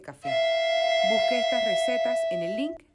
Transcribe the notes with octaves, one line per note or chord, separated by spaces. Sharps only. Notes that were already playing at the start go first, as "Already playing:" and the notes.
E5 F5